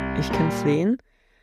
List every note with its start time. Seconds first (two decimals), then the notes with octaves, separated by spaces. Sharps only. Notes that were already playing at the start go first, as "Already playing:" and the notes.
Already playing: C2
0.30 A#2 G3 A#5